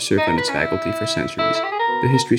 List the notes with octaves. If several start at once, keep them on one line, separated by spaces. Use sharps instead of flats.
D#4
A#4
B4
C#4
E4
E4
E4
G4
G#4
A#4
A#4